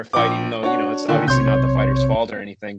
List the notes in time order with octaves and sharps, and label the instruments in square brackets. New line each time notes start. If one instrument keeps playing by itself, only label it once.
[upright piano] A#1 D6
[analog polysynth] D4 [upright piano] F#4 C#5
[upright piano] A#2 D3 D#3
[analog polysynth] B1 C#5 [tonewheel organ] C3 [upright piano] C6 G6